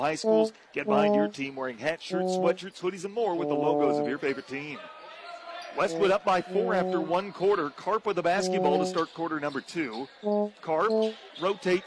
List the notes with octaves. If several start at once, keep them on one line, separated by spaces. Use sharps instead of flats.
A3
G#3
F#3
D3
E3
F#3
F#3
G#3
A3